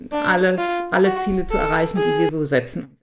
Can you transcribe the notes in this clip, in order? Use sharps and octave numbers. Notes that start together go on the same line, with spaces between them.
D4
F4
F#4
A4
G#4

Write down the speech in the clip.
alles, alle Ziele zu erreichen, die wir so setzen.